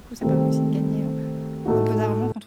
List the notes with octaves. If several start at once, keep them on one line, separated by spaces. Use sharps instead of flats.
C3 D#3 A3 C4
A2 A3 D#4 F#4